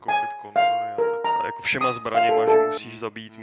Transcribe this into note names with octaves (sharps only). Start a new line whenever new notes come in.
G#5
F5
A#4
A#5
D#6
F5
A4
A4